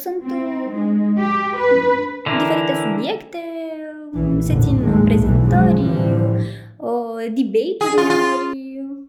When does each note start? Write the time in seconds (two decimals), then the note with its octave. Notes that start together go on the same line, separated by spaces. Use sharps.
0.23 C4
0.71 G#3
1.19 G4
1.59 B4
2.26 D3 E3 E4 A#4
4.14 A#1 E3
4.44 F1 A#1 D#2 A2 D3
4.80 A1 D#2 A2 F#3 G#3 A3
5.18 B1 B2 D3 E3
5.47 F#2 D3 F3 F#3 G#3
5.80 A2 D3 E3 F3 G3
7.81 G#4
7.98 F4
8.10 F4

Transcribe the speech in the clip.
sunt uh, diferite subiecte, se țin prezentări, debate-uri uneori,